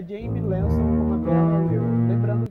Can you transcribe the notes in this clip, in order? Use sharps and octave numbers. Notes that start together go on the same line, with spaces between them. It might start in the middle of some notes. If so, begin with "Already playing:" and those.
A1
D#2
E3
A#2